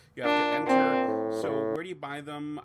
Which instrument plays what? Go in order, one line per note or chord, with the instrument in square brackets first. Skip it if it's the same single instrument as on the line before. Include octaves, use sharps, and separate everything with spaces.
[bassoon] A#2 [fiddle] D4
[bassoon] A#2 [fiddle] C4
[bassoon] A2
G2
A2